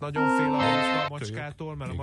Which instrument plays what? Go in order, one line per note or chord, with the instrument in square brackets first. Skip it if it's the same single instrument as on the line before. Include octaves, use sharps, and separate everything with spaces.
[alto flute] C4 [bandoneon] A#4 [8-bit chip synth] A5 A#5
[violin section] A4 D#5 F5 [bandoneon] C5 C6 E6